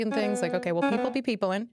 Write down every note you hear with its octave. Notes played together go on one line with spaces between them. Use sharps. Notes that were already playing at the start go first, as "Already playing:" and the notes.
C#4
B3
C#4
A#3
B3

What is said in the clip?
and things. Like okay well people be people in.